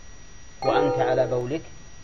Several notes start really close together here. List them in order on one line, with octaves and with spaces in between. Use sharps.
G5 A4 E4 G4 B4